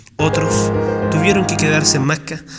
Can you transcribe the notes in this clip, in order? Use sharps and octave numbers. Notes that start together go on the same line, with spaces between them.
G#1 G#4
C5
G#2 F3 A#4
G#1 A#4
C5
G#2 F3 C5
F5
G#1
G#2 F3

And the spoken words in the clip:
Otros tuvieron que quedarse en Mecca